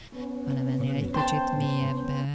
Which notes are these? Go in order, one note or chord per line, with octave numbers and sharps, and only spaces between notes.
B3 C#4
C5 G5 A5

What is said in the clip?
hanem ennél hanem egy így, kicsit mélyebb